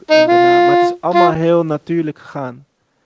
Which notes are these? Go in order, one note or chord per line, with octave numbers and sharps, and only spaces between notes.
D#4
F4
F4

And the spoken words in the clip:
En daarna, maar het is allemaal heel natuurlijk gegaan.